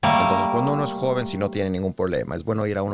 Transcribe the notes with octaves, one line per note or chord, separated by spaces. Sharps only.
G3 A3 A#3 A#4